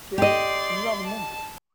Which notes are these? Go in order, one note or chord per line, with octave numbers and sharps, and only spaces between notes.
G4 D5 D#5 C6
A5